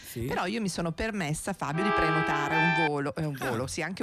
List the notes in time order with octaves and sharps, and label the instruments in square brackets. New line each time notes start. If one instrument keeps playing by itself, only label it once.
[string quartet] E4 G4 G#4
G5 A5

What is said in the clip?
Però io mi sono permessa, Fabio, di prenotare un volo, eh, un volo, sì, anche